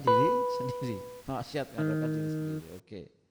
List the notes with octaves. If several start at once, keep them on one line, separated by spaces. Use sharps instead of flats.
B4
D#3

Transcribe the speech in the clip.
diri sendiri. Maksiat mengandalkan diri sendiri. Oke.